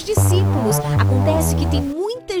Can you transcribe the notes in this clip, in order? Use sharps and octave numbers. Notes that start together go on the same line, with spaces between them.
G2
A2
D3
D3
G2
E2